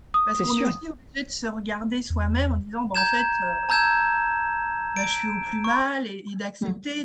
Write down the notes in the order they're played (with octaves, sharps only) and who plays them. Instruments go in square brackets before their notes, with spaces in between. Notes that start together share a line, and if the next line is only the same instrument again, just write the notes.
[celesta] D#6
[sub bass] E2
[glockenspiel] A#5 G6 G#6 E7
A5 A#5 E6 G6 G#6 E7
D7
C#6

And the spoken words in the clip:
parce qu'on est aussi obligé de se regarder soi-même en disant, bah, en fait, euh, bah, je suis au plus mal et, d'accepter mhm.